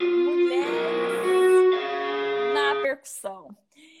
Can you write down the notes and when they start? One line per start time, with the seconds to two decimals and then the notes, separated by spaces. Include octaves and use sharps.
0.01 F4
0.61 B1 A#4
1.23 F#4
1.73 G#4 F5